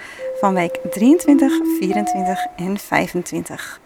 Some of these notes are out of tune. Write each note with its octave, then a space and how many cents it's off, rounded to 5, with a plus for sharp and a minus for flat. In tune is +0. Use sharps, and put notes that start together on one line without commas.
C5 -10
E4 -25
F#5 -40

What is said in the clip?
van week 23, 24 en 25.